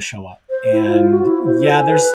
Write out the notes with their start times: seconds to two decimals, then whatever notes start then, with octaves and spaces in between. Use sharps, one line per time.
0.50 C5
0.73 E4
0.87 F4
1.11 F#4
1.23 E4
1.45 C5
1.63 A4
1.74 G#5
1.90 B4